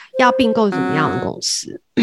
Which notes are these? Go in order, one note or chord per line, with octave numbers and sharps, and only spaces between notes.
C5
F#3 C4